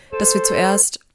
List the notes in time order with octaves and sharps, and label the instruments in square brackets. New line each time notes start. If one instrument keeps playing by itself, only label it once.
[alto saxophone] A4 [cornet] C5